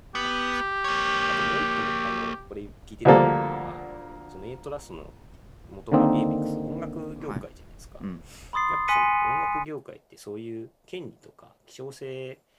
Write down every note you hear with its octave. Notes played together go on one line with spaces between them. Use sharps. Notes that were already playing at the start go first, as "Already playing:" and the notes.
B3 G4
A#3 C#5
D2 D3 F3 G3 A#3 A4
D3 D#3 A#3 C4 D#4
B5 C6 D#6 A6 C7
G#5 C6 F#6 B6 C#7 D#7